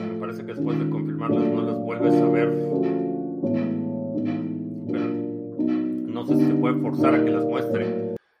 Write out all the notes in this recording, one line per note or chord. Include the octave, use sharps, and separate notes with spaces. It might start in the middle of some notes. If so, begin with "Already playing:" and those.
Already playing: A2 F3 A3
D#3 G#3 C#4 F4
A#2 F#3 A3 D4
D3 F#3 A#3 D4 F4
F3 A3 C#4 F#4
A2 E3 G#3 B3 E4
A2 E3 G#3 B3 D#4
A#2 F#3 A#3 D4 F4
F#3 B3 D#4
D3 G3 B3 D#4
A#2 G3 A#3 D#4
A2 F#3 A#3